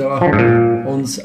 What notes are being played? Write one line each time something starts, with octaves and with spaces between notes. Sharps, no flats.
F3
D3
G#2
A#2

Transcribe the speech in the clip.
da uns